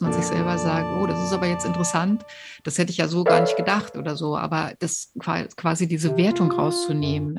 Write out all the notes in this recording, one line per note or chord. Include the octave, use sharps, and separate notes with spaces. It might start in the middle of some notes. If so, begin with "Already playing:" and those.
F2 A#2 D3 D5 A5
A4 B4 C#5 D5 E5 F5
C3
F4
F#2